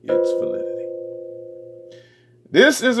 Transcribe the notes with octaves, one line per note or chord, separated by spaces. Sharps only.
F4 B4 C5 D#5